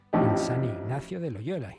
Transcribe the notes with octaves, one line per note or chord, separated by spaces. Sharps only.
A1 F2 A2 D4 D#4 G4